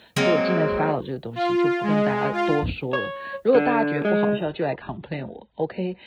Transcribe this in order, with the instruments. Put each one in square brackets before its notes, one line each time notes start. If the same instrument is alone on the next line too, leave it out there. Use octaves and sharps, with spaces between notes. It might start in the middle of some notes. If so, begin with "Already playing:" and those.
[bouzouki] F#3 G#3 A#3 C4
[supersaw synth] F4
G#3
F4
[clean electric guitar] C#5
D3
G#3